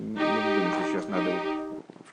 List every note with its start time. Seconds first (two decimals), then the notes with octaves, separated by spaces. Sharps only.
0.18 D#4 G4
1.13 D#4 G4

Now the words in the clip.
я не думаю, что сейчас надо вот в